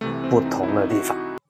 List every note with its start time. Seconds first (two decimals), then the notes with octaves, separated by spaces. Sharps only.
0.01 C2 A3
0.04 C3 E3
0.24 C4
0.46 D#4
0.63 E4
0.68 D#4
0.90 F#4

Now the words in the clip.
不同的地方。